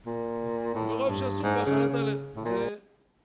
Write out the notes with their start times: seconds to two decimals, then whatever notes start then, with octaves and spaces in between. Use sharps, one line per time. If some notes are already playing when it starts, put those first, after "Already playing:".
0.06 A#2
0.75 A2
1.09 G2
1.43 G#2
1.66 C#3
1.89 C#3
2.36 A2
2.45 A#2